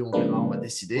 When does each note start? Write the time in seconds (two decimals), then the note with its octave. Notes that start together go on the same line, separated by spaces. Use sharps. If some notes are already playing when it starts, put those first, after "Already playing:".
0.13 C#3 F3 G#3 A#3 D4 B4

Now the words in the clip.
On verra, on va décider.